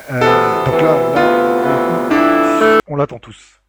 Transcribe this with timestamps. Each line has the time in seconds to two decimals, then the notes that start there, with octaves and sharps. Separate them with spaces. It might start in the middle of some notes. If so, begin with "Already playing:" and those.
0.21 D2 C3 E3 B3 A4
0.69 D2 C3 E3 B3
1.15 D2 C3 E3 B3 F4
1.63 D2 C3 E3 B3
2.10 F2 E3 A3 D4 E4
2.59 E3 A3 E4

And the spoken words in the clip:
Euh, euh, donc là, là, pour le coup, on l'attend tous.